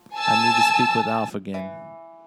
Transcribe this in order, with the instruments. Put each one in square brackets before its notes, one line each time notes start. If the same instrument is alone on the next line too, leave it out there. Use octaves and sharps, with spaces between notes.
[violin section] G#5 A5 E6